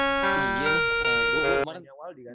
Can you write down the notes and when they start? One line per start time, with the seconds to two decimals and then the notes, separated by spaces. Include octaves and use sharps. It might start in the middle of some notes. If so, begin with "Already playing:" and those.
Already playing: C#4
0.22 G3
0.63 A#4
1.02 A#4
1.42 C#3